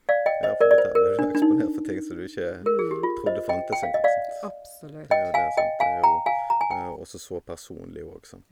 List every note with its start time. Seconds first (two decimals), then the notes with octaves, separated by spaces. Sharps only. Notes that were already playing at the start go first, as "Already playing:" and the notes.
0.09 D5 F5
0.26 D#5 G5
0.43 C5 D#5
0.61 A#4 D5
0.71 D5
0.78 C5
0.95 A#4
1.19 D4
1.35 D4
1.42 D#4
2.66 A#4
2.79 G#4
2.91 G4
3.03 F4
3.26 C5 D#5
3.49 D#5 G5
3.72 G5
3.83 F5
3.94 D#5
4.04 D5 F5
5.11 D#5 G5
5.34 F5 G#5
5.57 D#5 G5
5.80 F5 G#5
6.03 G5 A#5
6.26 F5 G#5
6.50 A#5
6.61 G#5
6.71 G5